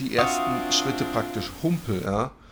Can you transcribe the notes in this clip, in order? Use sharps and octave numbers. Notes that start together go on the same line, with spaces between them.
C4 D4 F4 F#4 E5 F5 D#6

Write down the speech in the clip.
die ersten Schritte praktisch humpel, ja.